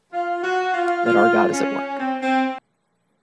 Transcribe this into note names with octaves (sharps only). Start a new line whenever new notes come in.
F4
F#4
F4
F4
C#4
C4
C4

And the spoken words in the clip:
that our God is at work.